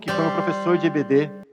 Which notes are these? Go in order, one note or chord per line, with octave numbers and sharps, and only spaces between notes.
G3 G4 C5